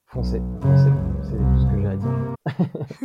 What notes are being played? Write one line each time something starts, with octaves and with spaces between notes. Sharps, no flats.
B1
F#2 C#3
F#1 C#2
C2
G2
C3 A#3